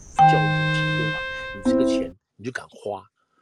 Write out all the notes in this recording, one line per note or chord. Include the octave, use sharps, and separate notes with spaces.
D#3 C5 G5
C4 E4